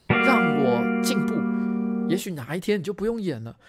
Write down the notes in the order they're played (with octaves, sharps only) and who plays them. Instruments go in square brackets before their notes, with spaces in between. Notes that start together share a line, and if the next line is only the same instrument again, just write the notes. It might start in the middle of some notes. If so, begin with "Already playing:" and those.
[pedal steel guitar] G3 A#3 F#4 D5 F5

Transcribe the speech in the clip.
让我进步，也许哪一天你就不用演了。